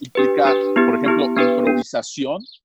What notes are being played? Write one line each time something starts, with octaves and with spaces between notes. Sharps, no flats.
D4 G4 B4
D4 G4 B4
B3 E4 G4
B3 E4 G4
B3 D4 G4 B4
D4